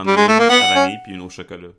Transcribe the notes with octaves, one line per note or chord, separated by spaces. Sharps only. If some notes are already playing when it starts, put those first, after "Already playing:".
G3
G#3
A3
A#3
B3 F#5
C#4